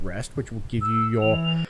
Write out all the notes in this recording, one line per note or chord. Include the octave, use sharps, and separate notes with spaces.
E6
E3 F7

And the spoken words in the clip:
rest, which will give you your